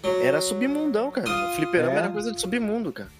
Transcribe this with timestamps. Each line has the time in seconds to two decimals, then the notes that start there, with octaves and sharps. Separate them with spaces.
0.04 F#3
1.26 F4 D#6